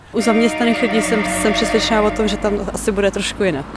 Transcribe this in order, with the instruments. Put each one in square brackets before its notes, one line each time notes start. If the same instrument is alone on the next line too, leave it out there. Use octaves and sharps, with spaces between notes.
[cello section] F#3 D#4 D5 F5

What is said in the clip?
U zaměstnaných lidí jsem, jsem přesvědčená o tom, že tam asi bude trošku jinak.